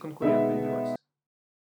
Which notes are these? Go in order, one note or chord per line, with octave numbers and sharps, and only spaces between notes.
B2 G#3 B3 D#4 E5